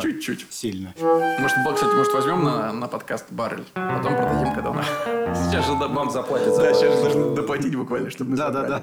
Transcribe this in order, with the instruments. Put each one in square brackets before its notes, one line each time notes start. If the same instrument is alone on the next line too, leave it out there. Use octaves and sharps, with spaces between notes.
[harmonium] E3
G5
G#4
D3
[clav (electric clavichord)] F#3
C3
B3
D2
G#5
D3
D5
A#3
F2
F2
A4
[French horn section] D3 A3 A4 B4